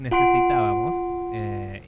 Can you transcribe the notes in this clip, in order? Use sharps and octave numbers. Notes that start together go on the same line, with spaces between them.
F4 F#5 C6 D7